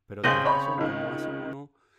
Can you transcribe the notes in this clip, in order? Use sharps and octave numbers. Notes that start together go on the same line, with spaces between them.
D#2 C#3 C4 D#5 G6 F#7
C#5 B5
C#2 D#3